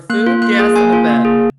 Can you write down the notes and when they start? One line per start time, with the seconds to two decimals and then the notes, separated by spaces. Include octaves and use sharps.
0.10 A#3 F#6
0.26 F4
0.42 A#3 F#6
0.59 G#4
0.76 A#3 G#5
0.93 F4
1.09 A#3
1.25 G#4